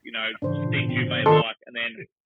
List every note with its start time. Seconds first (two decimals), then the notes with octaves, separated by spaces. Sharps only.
0.42 G#2 C#3 E3 D4 C5
0.66 A#2
0.89 B2 C4
1.26 D#3 F4 A4 C5 D#5 C6